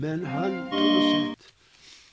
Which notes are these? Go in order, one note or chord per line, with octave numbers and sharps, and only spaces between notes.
F#3 C4 F5
G2 A#3 D#5 C6 C#6